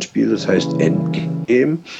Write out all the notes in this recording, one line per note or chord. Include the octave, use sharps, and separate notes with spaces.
C#3 E3 G3 A#3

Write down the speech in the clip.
Spiel, das heißt Endgame.